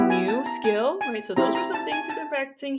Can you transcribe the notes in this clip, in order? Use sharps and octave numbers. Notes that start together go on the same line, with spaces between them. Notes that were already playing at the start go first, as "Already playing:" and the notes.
Already playing: B3 E4 G4
G#5
A5
A#5
G#5
G#5
C4 E4 G4 A#5
A#5
A5
G#5
A5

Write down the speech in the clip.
new skill, right? So those were some things you've been practicing.